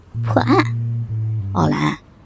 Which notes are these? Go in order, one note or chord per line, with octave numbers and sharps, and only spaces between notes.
A#2
A2
A#2
A2
G2